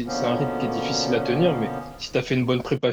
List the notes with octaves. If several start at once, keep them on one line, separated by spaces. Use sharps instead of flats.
B2 D3 F3 A#3 B3 C#4